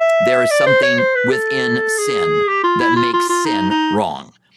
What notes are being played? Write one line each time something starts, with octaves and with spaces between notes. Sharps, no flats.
E5
D5
C5
C#5
C5
B4
A4
G#4
G4
F4
E4
F4
F4
F4
D#4
D#4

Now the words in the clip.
there is something within sin that makes sin wrong.